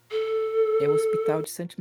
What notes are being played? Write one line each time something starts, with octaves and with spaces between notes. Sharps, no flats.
A4